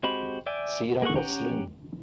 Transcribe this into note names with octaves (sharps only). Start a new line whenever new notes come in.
G#3 C4 F#4 G4 B5
D5 E5 G5 G#5
A#3 G#4 A4 F#5 C#6
C#4 G4 F#5 G5 A#5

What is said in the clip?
sier apostelen,